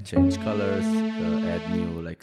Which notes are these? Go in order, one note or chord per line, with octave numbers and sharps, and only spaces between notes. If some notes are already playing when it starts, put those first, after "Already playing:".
F#2 A3 C#4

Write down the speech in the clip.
yeah. change colors, uh, add new like